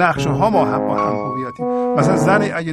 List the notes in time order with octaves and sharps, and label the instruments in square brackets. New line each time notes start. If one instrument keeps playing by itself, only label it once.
[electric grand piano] B1 C#3 E7
[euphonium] G#2 [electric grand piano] C4 G#4
[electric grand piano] C#6
[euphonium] B3
[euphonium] A2 [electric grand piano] D#3 B3 E5